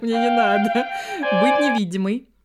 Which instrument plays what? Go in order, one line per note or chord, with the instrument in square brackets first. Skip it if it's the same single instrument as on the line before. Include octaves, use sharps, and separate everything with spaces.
[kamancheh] F5 [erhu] G5
[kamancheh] C5 [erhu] D5 [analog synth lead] G#5